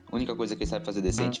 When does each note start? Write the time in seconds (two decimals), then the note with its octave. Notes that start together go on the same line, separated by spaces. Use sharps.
0.19 F3
0.64 E3
1.08 A2
1.18 B2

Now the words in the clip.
Única coisa que ele sabe fazer decente.